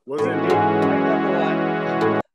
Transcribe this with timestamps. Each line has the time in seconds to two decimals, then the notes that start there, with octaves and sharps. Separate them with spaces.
0.17 A2 E3 G#3 C#4 F#4
0.50 G#2
0.82 F#2
2.01 A2